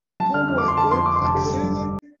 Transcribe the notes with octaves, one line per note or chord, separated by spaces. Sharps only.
G3 A5
D3 F6
F2 F6
D6
F2
C6
D3 A5
F2 C6
F3 D6
C6
F1 A5
D3 G4
A4
G2
G3